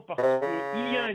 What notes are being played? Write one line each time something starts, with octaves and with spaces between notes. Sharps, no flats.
B2
C3
C#3